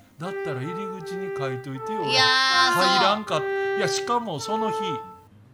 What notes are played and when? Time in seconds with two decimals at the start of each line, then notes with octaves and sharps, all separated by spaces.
0.25 G4
0.63 A4
1.00 G4
1.76 A4
2.51 F4
3.27 G4
4.40 A4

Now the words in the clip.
だったら入り口に書いといてよいや入らんかっいやしかもその日